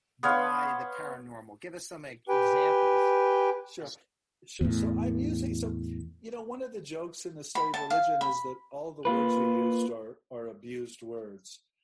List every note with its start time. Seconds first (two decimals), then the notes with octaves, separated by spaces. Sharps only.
0.23 B3 C#5 F5 C6
2.29 G4 B4 G5 G#5
4.61 E2 A2
7.55 B5
7.74 A5
7.90 F5
8.21 B5
9.05 A#3 F4 B4